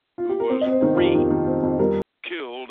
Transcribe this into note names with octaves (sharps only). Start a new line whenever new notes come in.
F4
G4
A#4
C4 C5
D#5
C4
C5
D#3 D#4
F2 F4
G4
D#3
D#3
C4
F2
G3 A#4